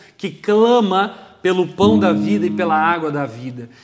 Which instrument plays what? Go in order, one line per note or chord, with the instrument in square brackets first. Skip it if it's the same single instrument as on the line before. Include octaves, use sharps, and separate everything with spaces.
[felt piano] G#2